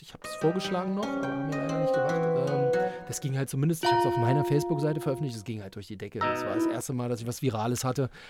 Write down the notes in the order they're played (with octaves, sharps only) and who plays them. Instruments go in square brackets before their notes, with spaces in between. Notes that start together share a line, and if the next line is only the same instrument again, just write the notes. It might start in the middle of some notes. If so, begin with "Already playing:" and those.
[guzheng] D#5
G3
G3
C#4
G5
D#5
C4
F#4
E3
B3
F#3
[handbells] F4 F5 A#5
[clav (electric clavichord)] B2 D#4 A#5 [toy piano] E6
[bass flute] E4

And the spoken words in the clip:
Ich habe es vorgeschlagen noch, aber haben wir leider nicht gemacht. Ähm, das ging halt zumindest, ich habe es auf meiner Facebook-Seite veröffentlicht, es ging halt durch die Decke. Das war das erste Mal, dass ich was Virales hatte.